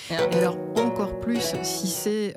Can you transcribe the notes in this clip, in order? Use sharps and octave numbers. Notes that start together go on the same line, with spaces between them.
D#2 D#3 F#3 B4
B4
A#2 F#3 A#4
F#2 E3 F#4
E4
F#4
D#3 F#3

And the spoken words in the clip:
Yeah. Et alors encore plus si c'est